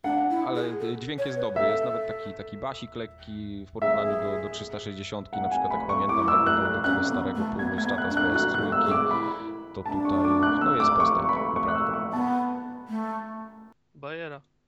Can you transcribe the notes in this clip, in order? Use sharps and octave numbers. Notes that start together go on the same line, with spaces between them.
D4 F#5
E4
G#4
A4
C#5
B4
A4 E5
G#4 E5
F#5
G#5
B5
C#6
E4 D6
E6
F#6
F#6
C#4 F#6
B3
A3
B3 G#6
A3 G#6
B3
F#6
D4
F#6
E4
F#4 F#6
F#6
A4
E6
G#4
D6
E4 B5
D4 A5
C#6
D6
F#6
E6
D6
C#6
C#6
B5
C#6
C#6
F#6
E6
C#6
B3 A5
A3